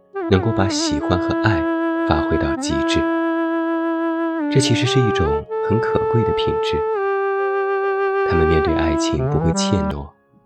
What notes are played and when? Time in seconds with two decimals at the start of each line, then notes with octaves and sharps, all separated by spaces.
0.15 G4
0.23 E4
0.31 G4
0.43 E4
0.72 D4
0.81 E4
0.89 D4
1.00 E4
2.57 C4
2.63 D4
2.71 E4
4.42 D4
4.85 G4
5.27 A4
5.48 A4
6.98 G4
8.68 E4
9.18 C3
9.30 D3
9.41 E3
9.53 G3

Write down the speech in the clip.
能够把喜欢和爱发挥到极致。这其实是一种很可贵的品质。他们面对爱情不会怯懦，